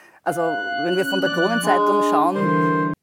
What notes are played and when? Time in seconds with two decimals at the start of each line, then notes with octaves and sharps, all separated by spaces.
0.28 F5 F#6
0.89 C#4
1.26 F3 D5
1.64 G#3 D4
2.35 D3 E3 G3 A#4 C5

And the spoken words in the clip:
Also wenn wir von der Kronenzeitung schauen,